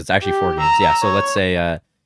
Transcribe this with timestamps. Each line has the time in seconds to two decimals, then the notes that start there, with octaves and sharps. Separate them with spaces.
0.23 G4
0.60 A#5 E6
1.02 C#5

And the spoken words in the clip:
It's actually four games. Yeah. So let's say uh